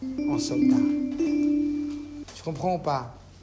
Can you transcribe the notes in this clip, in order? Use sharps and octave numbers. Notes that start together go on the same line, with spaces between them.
C4
D4
E4
D4
C4
D4
E4
D4